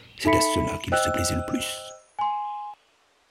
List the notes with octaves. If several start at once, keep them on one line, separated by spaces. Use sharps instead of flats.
D#4 A4 E5 B5 B6 C#7
C5 D#5 G5 E6 F#6
G#5 C6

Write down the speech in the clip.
C'est à cela qu'il se plaisait le plus.